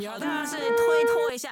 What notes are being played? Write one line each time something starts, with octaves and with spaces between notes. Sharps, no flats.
D4
A#4